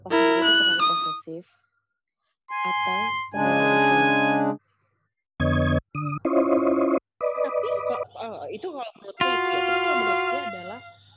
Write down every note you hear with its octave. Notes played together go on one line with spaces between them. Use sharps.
E4 A#4
F#6
D#6
G#5 C6
C#3 G#3 D4 G#5
F2 D3 B3 C#5 D#5 G#6
D3 D#6
C#4 E4 F4 C5 C#5 D#5
B4 D5 D#5
F4 F#4 F5